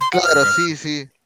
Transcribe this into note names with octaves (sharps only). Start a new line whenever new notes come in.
C6
F#5
F6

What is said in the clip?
Claro, Acá. sí, sí.